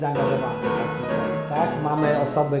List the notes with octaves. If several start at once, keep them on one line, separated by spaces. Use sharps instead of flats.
E2 D#3 F#3 A3 B4
E2 D#3 F#3 A3 B4
D#5
E2 D#3 F#3 A3 C#5
B2 G#3 B3
D#5
B2 G#3 B3 E5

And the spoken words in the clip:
zaangażowani w taki projekt, tak? Mamy osoby,